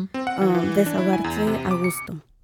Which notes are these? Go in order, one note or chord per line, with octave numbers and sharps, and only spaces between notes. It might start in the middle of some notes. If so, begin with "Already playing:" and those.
C4
F#5
E3
E3
D4
E4
G#5
E2
C3
D6
C#7